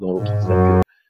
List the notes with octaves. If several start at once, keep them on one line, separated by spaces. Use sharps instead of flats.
G#2
F#2